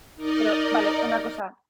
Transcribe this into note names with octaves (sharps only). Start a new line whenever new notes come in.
D#4 A#4 D5 D#5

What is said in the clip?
Pero, vale, una cosa.